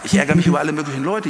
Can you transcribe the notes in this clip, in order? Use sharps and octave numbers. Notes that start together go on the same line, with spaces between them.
G3
F#3
F3
F3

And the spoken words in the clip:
Ich ärgere mich über alle möglichen Leute.